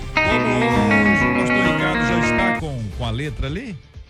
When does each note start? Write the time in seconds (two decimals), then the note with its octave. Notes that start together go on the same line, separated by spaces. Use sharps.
0.17 D#4
0.31 B2
0.46 B2
0.62 A#3
0.76 G#2
0.91 C#4
1.06 C#4
1.21 B2
1.35 B2
1.50 C#4
1.65 D#3
1.80 F4
1.95 A#3
2.09 A#2
2.23 D#4
2.38 A#3